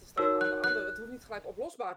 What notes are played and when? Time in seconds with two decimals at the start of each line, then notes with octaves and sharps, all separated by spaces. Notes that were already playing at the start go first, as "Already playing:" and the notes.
0.18 D#4 F#4 A#4 C#5 E6
0.41 F#6
0.64 F#6